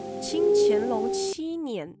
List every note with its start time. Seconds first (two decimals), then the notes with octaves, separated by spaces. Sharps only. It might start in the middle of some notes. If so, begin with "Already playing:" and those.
Already playing: G#2 G3 C4 F4 G4
0.30 G#1 G2 G3 A#3 C#4 G#4
0.68 G4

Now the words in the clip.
清乾隆七年。